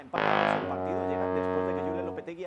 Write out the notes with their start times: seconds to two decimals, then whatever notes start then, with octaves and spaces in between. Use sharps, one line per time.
0.15 G#1
0.60 F#2